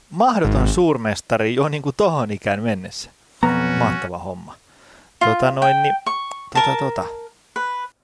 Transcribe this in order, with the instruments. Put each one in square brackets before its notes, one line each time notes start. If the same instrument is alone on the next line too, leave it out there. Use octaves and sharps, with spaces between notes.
[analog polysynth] G#1
[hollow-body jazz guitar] B1 F2 A#5 [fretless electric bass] B3 [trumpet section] C#4 F#4
[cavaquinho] F4
G5
C#6
A#4 A5
B4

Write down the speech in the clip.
mahdoton suurmestari jo niinku tohon ikään mennessä. Mahtava homma. Tota noin, niin, tota, tota.